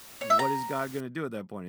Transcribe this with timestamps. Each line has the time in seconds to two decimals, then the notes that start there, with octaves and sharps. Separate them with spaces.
0.21 C#5
0.30 E5
0.39 A#5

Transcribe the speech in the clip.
what is God going to do at that point?